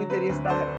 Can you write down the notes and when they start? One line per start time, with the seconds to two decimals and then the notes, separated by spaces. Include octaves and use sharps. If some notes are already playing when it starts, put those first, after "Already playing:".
Already playing: D3 F#3
0.10 C4 B4
0.29 D2
0.45 D5
0.50 D3 A4 C5